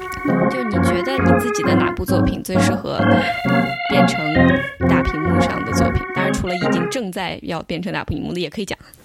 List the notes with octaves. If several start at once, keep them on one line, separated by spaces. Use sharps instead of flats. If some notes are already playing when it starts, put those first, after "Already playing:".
Already playing: F#4
C#3 F3 G#3 C4
F#2 F3 A#3 C#4 F#4
F4
F#4
F#2 F3 A#3 C#4 G#4
G#2 F#3 C4 F4
G#2 F#3 C4
G#2 F#3 A#3 C#4
G#2 F#3 A#3 C#4 C5
F5
C3 F#3 A#3 C#4 F5
F#5
C3 F#3 A#3 C#4 F5
F2 C3 F3 C4 D#5
C#5
F2 C3 F3 C4 F#4
F#2 F3 A#3 C#4
F#2 F3 A#3 C#4
C#3 G#3 C4 C#5
F5
C#3 G#3 C4 A#4
G#4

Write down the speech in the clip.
就你觉得你自己的哪部作品最适合变成大屏幕上的作品？当然，除了已经正在要变成大屏幕的，也可以讲。